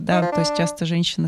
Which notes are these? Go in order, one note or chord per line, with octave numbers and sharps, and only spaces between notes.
D#4
F3
D4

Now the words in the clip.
да, то есть часто женщины